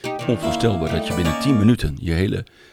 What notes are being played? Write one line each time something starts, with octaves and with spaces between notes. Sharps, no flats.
D#4 G4
E2 D#3 D4
A#3 E4
G3 A3 D#4
B4 D5 F#5
A#3 C#4 D#4 D5 C#6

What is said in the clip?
Onvoorstelbaar dat je binnen 10 minuten je hele